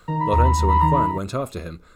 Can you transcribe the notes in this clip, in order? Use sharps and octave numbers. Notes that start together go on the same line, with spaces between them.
D#3 A#5
B5
D#2 A#5
B5
D#2 A#5
B5
D#3 A#5
B5